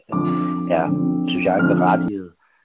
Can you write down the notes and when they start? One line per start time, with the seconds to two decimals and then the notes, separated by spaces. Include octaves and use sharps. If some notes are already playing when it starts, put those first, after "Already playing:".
0.12 D3 F3 C4 D6
0.87 D3 F3 C4
1.59 D3 F3 C4 F6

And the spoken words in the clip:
er, synes jeg, berettiget